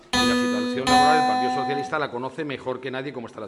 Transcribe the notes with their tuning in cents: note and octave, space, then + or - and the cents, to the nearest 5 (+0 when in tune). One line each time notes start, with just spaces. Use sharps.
B3 +0
B3 +40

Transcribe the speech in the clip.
y la situación laboral el Partido Socialista la conoce mejor que nadie cómo está la